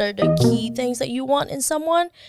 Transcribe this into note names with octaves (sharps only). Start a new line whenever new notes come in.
E2 D#5
B2 A#3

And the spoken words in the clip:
are the key things that you want in someone